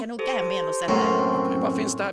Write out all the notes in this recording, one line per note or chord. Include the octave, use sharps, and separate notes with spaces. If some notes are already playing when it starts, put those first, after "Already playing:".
G4 A4 C5
F#2 A2 A#3 C4 C6 C#6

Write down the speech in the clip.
kan du åka hem igen och sätta er. Okej, vad finns det här?